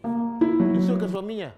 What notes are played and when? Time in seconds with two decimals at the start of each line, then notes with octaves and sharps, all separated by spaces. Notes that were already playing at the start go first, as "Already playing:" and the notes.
0.04 A#3
0.41 E4
0.60 F#3